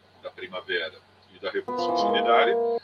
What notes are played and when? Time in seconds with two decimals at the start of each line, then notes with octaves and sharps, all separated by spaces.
1.68 B3
1.78 F3
1.89 E3
1.99 G#3
2.09 A#3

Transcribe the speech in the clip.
da Primavera e da Revolução Solidária,